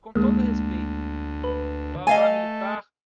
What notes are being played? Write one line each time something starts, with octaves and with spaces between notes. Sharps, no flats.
D2 G#3 A#3
B4
A3 D#5 F5 G#5